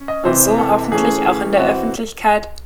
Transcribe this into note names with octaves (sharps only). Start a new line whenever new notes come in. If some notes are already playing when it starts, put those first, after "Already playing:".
Already playing: C#4
D#5
C3 E3 C4 C5
A4
E3 A3 C#4 G#4
E3 C4 F#4